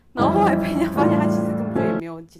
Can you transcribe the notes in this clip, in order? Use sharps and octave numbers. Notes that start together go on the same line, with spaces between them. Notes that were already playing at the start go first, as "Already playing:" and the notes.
F2 E3 G3 C#4 E4
A2 E3 G3 D4 F4
F3 A3 C#4